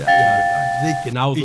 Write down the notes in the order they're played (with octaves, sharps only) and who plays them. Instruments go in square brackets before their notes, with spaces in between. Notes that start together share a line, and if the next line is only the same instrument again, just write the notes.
[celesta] F5 G5 A6